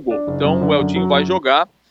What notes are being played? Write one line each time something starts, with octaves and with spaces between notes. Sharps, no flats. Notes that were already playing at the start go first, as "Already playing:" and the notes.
D4
F#1
F#2
D3
F#2
F#3
F#2